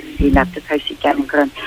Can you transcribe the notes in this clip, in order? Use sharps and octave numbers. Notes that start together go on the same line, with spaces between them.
F#3
F#3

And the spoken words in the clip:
납득할 수 있게 하는 그런